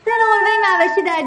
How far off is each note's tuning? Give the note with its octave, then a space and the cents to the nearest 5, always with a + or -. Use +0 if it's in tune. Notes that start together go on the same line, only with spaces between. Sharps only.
A5 +35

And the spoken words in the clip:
زن قلبه موشی در